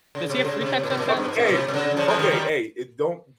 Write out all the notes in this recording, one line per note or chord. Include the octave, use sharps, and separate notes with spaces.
C#3
C3
C#3
C3
A#2
C3
A#2
G#2
G2
G#2
A#2
C3
C3
C#3
C#3 F3
F3 G#3
D#3 G3
D#3 G3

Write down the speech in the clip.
Does he have three touchdowns now? this season? Hey, Okay, hey, it don't.